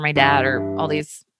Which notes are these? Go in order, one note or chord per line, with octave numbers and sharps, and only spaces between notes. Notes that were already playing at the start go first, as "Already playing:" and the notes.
G2 E3 D4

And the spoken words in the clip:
my dad or all these